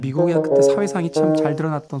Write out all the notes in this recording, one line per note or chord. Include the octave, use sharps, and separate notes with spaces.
F3
D#3
C#3
D#3